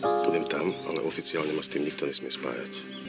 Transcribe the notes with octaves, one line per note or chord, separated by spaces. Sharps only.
F4 G#4 D5 F5